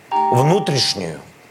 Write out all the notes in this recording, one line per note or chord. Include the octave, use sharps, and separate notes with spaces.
A3 D#4 G4 G5 A#5